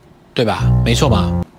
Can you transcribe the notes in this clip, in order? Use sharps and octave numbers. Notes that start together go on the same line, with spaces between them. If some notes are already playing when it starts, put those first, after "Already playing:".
B1
F2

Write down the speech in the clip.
对吧？没错嘛，